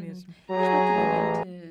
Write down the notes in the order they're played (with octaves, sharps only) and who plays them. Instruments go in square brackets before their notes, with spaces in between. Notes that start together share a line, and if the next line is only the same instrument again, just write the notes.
[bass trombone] F#3 [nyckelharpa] G#4 A#5
[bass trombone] A1